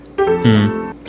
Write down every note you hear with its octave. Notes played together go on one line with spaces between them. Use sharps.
G4
F2 A4
A3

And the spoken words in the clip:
Hm.